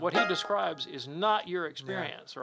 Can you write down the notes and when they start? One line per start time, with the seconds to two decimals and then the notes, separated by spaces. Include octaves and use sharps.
0.15 G#4 D#5 F5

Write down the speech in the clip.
What he describes is not your experience, yeah.